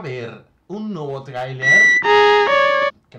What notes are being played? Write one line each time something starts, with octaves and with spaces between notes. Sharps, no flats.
B6
G#4 A#5
C#5 D5